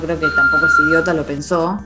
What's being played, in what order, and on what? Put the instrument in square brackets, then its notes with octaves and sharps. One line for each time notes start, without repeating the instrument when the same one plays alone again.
[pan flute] F6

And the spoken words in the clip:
creo que tampoco es idiota, lo pensó,